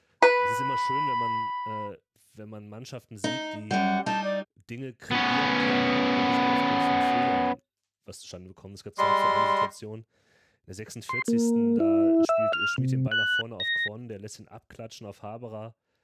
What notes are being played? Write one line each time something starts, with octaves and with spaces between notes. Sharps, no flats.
B4 B5
D#4
F#2 G3 F#5
G3 D#4 A5
D5
B3 C#4
G3 G#3 C6
C6
A#3
E4
E5
F6
C3
F#6
A#6